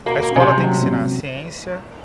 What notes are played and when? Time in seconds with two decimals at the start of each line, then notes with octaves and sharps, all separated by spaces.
0.06 A#3 F#4
0.23 A#3
0.31 C#3 C#4
0.40 C3
0.57 F#3
0.83 C3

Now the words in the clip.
A escola tem que ensinar a ciência,